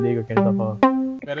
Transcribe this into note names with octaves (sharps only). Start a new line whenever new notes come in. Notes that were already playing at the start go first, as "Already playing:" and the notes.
Already playing: G4
G3
C4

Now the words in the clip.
Liga que a gente tá falando. Pera